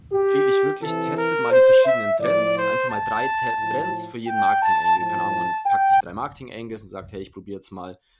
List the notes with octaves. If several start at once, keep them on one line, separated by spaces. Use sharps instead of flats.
G4
C3 E3 A4
A#4
C5
E5
A2 F3 D5
C5
A5
A2 F3
G5
A5
A2 F3 A5
G5